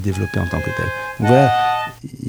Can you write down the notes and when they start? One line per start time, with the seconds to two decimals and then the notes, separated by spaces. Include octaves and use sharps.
0.12 G#5
0.51 C5
1.24 D#5 F#5 A5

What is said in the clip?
développé en tant que tel. Donc voilà, il